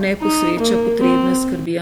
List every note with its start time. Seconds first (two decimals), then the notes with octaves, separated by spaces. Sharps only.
0.22 D#4
0.60 A#3
1.00 C4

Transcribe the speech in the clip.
ne posveča potrebne skrbi.